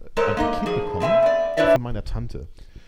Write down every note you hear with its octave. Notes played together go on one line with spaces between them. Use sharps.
G#3 A4 A#4 C5 C#5
A#3 D#4 D#5
F3 G#4
B2 C4 E5 G#5
B3 D5
D4 E4 B4 C#5 D5 E5